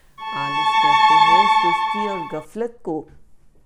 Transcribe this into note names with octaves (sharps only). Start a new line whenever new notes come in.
A5 C#6